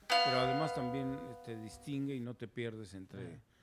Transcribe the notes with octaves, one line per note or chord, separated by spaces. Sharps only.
B3 F5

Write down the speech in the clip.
pero además también te distingue y no te pierdes entre